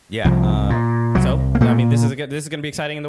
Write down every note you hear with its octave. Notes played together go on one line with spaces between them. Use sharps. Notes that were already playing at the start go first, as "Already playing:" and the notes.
C2 F3
A#2
C2 F#3
A#3
A#2 A3